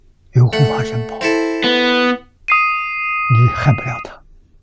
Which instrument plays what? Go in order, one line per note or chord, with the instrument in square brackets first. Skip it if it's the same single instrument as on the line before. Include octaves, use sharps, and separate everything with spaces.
[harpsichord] A3 F#5
C4 E4 A4
[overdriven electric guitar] B3
[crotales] D#6 C7 D#7